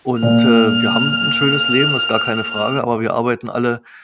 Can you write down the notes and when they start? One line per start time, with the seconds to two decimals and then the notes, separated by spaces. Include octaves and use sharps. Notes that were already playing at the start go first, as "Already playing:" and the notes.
0.23 A#2 F6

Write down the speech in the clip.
Und, äh, wir haben ein schönes Leben, ist gar keine Frage, aber wir arbeiten alle